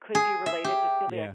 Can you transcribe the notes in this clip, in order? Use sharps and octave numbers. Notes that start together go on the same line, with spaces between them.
G#4
E5
G4